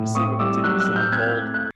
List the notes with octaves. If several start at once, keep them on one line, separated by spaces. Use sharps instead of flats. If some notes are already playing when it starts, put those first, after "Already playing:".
Already playing: A2
C4 C#6 D#6
G3 D6 E6
F#3 E6 F#6
E6 F#6
A2
F6 G6
C4 F#6 G#6
A3
F#6